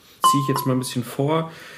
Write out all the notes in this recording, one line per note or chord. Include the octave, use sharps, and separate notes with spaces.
C6
B5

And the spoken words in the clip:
ziehe ich jetzt mal ein bisschen vor.